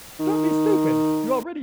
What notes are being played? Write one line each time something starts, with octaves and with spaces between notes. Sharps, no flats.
D#3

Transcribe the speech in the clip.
Don't be stupid. You already